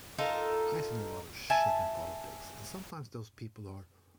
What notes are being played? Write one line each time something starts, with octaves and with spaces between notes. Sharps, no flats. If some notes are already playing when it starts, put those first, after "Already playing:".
D#4 F4 A4 A#4
E5 G#5 A5